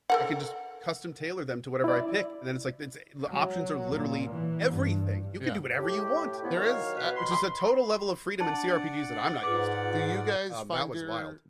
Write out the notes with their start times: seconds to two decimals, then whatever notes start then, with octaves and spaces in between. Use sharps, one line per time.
0.10 A4 A#4 F#5
1.84 E4 D5
3.28 F#3
3.94 A#2
4.31 E3
4.70 G2
5.78 A2 G4
6.42 A2 D3 F3 B3 E4
6.55 D#3 F#3 C#5 F5
6.96 B2 B4
7.15 B5 C6
8.41 D4 D5 F#5 A5
9.43 G#2 F4 G#4 B4 D6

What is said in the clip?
I can just custom tailor them to whatever I pick, and then it's like it's the options are literally everything. You can Yeah. do whatever you want, There is, uh, which is a total level of freedom in CRPGs that I'm not used to. Do you guys Um, that was your, wild.